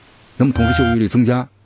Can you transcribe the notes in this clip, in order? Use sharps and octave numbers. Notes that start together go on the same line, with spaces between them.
E2 F5 G5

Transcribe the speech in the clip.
那么同时就业率增加，